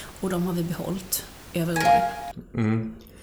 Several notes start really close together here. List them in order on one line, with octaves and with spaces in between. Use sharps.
G#5 A#4 F5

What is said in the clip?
och de har vi behållit över åren. Mm.